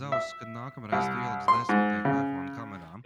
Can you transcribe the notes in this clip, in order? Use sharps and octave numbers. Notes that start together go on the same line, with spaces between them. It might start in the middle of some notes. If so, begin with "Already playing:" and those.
E5
C2
C6
G#2
C#3